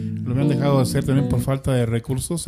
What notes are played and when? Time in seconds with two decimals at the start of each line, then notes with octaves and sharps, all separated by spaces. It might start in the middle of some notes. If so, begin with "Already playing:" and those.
Already playing: G#2 E3 A3
0.40 F3 A#3 D4
1.14 A#2 F#3 B3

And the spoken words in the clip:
lo habían dejado de hacer también por falta de recursos.